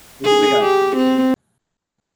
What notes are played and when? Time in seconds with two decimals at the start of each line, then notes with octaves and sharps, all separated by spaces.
0.25 G#4
0.61 G4
0.96 C4